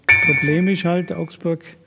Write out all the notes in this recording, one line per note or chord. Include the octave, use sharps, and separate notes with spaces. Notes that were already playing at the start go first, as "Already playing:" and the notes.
A6 C#7 D7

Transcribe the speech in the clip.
Problem ist halt, Augsburg,